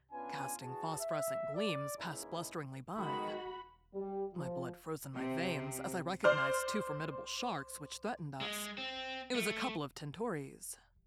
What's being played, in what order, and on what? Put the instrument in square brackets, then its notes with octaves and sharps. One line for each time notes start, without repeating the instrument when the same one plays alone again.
[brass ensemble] B3 C#4 D4 F4 B4 G#5
E2 F#4 G#4 A5
E5
D5
C#3 E3 G#3 A#3 D#4 E4
[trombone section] B1 D#3 G#3 [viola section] F#4 B5
[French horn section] G3
F3
[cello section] C3
[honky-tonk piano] C5 D5 F6
[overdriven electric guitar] G#3
C4
A3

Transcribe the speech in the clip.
casting phosphorescent gleams pass blusteringly by. My blood froze in my veins as I recognized two formidable sharks which threatened us. It was a couple of tintoreas,